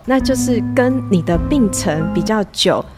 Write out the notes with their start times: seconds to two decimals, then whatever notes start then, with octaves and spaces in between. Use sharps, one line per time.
0.20 A2 B3
0.77 D6
1.34 G#1 E3 C4
1.98 G#3 F6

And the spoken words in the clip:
那就是跟你的病程比较久。